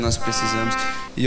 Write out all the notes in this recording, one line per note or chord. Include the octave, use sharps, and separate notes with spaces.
C4
C4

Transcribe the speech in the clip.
nós precisamos. E